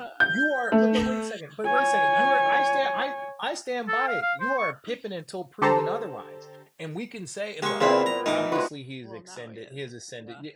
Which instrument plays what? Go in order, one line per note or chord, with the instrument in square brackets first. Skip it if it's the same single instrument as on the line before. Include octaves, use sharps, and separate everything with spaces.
[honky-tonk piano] G6
A3
[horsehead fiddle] C#5 G#5
[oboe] A4
F5
F5
C5
C#6
[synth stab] D3 G4 A4 C5 A5 A#5
[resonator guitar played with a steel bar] G#3 [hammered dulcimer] A#3 [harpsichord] G4 C#6
[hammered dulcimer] A#2 G3 B3 [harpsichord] C#3 C4 [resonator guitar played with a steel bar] E4 B4 C5
[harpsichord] A#5
[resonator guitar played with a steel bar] A2 A#4 [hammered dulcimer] E3 [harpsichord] D#4 D6
[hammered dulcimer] F3 F#4 [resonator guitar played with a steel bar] G#3 B4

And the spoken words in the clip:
Uh. You are look, but wait a second. But wait a second. You are. I stand. I I stand by it. You are a Pippen until proven otherwise. And we can say, and look, obviously he's well, extended he has ascended yeah.